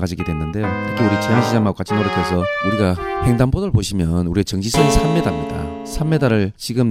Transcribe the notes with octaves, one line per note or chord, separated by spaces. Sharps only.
G#4
G#2 B3 C5
A#4 D#5 G5
D3 B3 G4
F#3 G#4
D5
F4 G4
C#3 A3